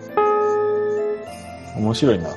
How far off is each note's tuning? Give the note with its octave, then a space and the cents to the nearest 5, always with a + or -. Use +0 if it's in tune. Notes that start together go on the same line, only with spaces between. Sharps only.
G#4 +20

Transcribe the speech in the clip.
面白いな。